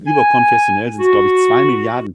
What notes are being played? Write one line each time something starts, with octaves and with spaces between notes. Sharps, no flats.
G#5
F#4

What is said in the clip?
Überkonfessionell sind es, glaube ich, 2 Milliarden